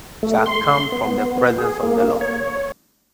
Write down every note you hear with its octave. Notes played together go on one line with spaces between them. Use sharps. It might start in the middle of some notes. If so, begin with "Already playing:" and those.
A3
C6
B3
G#4
A#3
C#5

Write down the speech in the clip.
shall come from the presence of the Lord.